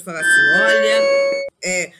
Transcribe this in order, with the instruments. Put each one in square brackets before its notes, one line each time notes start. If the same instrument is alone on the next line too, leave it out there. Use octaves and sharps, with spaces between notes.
[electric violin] G6 A6
[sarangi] C#5
[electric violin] C#7